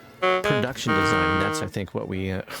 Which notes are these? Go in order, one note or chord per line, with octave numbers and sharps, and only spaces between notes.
F#3
G#3
D#3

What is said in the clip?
production design, and that's I think what we uh,